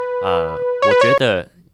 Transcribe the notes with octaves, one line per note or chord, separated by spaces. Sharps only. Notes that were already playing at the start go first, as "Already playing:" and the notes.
Already playing: B4
C#5
B4
C#5